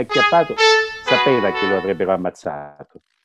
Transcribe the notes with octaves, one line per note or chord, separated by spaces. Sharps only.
G#4
A4
B3 F#4 G#4 B4
A4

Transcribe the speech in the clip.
acchiappato, sapeva che lo avrebbero ammazzato.